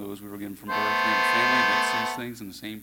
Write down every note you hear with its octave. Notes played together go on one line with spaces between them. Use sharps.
A3 B3 C5